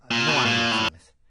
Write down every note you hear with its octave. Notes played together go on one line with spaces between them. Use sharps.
A#2
B2
A#2
A2